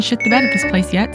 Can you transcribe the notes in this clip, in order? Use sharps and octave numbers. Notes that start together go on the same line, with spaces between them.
C#7
E7
A6
A#6